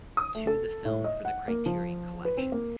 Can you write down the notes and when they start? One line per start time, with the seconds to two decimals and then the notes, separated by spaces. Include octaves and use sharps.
0.17 D#6
0.35 A3
0.47 A4
0.85 A2
1.04 D#5
1.25 F#5
1.48 A#3
1.66 F3
2.25 B4
2.37 C4
2.52 A#3